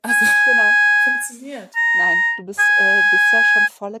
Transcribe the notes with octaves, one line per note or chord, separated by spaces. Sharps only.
G#5
A#5
G#5